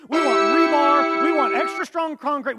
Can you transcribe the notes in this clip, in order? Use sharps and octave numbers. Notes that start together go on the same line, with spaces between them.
E4 G4 E6 C#7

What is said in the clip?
We want rebar. We want extra strong concrete.